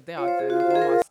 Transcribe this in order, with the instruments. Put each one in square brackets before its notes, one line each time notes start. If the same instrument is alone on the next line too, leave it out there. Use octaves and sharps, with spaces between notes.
[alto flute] F4 [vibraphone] C#5
[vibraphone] C5
G#4
[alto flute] F4 [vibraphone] F#4
[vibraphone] C5
G#4 C5
A#4